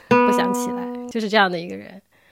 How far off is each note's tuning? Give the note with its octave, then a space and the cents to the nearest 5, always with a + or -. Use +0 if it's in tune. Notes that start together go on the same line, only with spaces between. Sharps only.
B3 -15